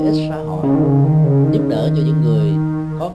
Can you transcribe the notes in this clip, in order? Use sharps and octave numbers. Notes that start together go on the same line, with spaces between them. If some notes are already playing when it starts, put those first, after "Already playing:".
Already playing: D#3
C#3
D#3
C#3
D#3
C#3
D#3
C#3
D#3